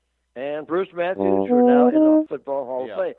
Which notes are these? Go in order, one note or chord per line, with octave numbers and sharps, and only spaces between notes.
G2
B3
D#4